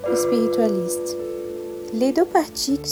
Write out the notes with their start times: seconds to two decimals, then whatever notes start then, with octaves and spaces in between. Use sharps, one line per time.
0.04 F4 B4 D5